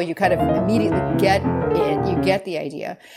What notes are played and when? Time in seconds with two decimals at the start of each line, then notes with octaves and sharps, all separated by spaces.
0.22 E1 D#5
0.31 E5
0.39 D#2 C#3 E3 F5
0.49 D#5
0.57 A#1 E5
0.74 G#2 E3
0.92 C#2
1.10 C3 E3
1.26 F1
1.44 F2 C3
1.54 B4
1.61 D2 A#4
1.71 A4
1.80 D3 G#4
1.88 G4
1.97 E1
2.16 C#3